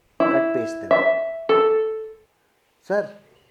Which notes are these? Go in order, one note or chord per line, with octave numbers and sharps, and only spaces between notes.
E4
E5
A4